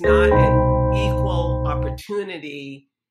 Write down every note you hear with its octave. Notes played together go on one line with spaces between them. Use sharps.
D2 G#4 C5 A#6
C2 B2 D#4 C5 G5 B5